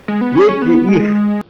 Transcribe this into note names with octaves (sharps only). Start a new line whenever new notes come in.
G#3
B3
C#4
C#4
B3
G#3